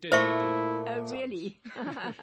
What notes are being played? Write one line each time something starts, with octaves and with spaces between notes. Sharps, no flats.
A#2 A3 E4 C5 E5 C#6